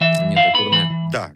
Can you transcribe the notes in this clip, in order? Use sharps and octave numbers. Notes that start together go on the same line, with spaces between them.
E3 E5
E3
E4 F5
B3 B5
E3 B5
E3